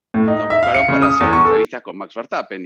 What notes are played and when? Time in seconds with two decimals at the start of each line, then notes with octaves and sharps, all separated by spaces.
0.14 A2
0.28 D#4
0.50 E5
0.63 F5
0.74 C#7
0.88 C#3
1.02 D#6
1.20 E2
1.33 C#6
1.45 A4